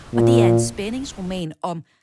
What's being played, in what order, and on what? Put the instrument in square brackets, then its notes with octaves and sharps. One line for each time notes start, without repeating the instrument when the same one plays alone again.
[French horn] A#2